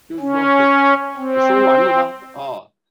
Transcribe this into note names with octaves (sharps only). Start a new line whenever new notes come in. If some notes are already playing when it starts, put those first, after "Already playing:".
C#4
C4